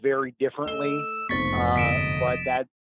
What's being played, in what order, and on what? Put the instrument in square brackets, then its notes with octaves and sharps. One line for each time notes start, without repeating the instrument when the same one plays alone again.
[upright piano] A3 D#5 G7 [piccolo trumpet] E6
[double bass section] F1 G#2 [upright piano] B1 C4 [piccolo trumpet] C#6 [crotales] A6 B6
[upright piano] G1 C#7 [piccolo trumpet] D#5 [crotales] B6 D7 E7